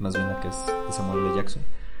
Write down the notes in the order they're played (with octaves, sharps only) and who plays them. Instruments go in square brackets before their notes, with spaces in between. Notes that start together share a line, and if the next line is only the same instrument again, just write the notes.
[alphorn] C4 [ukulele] C5
[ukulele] A4 G5
[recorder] G4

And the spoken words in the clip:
más bien la que es de Samuel L. Jackson.